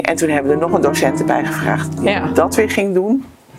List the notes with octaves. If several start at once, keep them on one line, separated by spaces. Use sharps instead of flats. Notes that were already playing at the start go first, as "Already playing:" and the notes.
Already playing: C#3
F#2
F#2
E3 F#4
F#2 F4
E3 D#4
D#3 E4
D#3
D#3
F#2
F#2
F#2
F2 A#4
C#3
F2